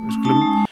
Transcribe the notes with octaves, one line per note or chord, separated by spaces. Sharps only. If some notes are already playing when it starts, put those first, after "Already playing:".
Already playing: A3
C#4
D#4 A5
G#3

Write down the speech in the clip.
Við skulum